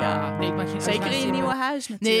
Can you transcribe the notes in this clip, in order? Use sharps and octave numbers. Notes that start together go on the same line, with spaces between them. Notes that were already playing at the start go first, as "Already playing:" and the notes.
Already playing: G#2 D#3
D#3
F#3
F#3